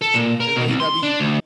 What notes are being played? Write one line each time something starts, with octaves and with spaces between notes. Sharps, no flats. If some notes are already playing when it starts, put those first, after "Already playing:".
A4
A#2
A#4
B2
C2
C6
D4
D2